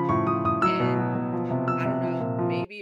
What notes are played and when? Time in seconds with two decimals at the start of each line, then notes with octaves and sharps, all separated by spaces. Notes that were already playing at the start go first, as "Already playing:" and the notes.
Already playing: C#3 F3 B5
0.09 A2 C#6
0.26 F3 D#6
0.45 A2 D#6
0.62 F#3 E6
0.80 B2
0.97 F#3
1.15 B2
1.33 F3
1.50 C3
1.68 F3 E6
1.85 C3
2.03 F3
2.20 A#2
2.39 F3